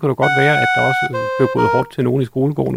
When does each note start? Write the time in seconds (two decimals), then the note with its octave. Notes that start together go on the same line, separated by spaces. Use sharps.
0.22 F#5
1.14 C5
1.57 A#4